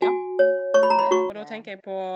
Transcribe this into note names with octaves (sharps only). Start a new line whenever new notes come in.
F#4 G#5
C#5
C#5 C#6
B5
A#5
B5
F#4 C#6